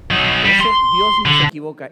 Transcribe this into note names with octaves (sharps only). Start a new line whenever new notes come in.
F#3 D#4
G3
C6
D3